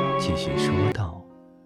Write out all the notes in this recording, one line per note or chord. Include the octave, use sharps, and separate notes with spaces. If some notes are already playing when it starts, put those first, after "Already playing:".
Already playing: C#3 F#3 C#4 E4 G4 C#5
D3 A3 D4 F#4